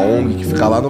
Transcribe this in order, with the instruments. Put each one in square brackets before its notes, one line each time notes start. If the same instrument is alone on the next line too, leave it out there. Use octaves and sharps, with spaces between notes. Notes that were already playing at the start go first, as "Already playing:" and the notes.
Already playing: [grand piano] C#4
F#2
D#3